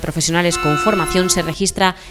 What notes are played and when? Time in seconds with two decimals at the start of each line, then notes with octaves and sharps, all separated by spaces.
0.51 F4 F#5 E6